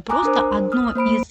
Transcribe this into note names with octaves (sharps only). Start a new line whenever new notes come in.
G#5 A#5 D6 D#6 F#6
D4 A#4 C5
D#6 F6
A#3 C5 B5 D7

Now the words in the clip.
просто одно из...